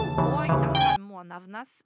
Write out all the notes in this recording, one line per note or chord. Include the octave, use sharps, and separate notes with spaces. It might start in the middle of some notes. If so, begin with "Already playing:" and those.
Already playing: D#2 C#3 E3 A5
D#2 C#3 E3
D#2 C#3 E3
G5
G#5